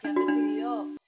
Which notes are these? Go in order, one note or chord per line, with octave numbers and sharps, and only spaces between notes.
D4
F#4
D4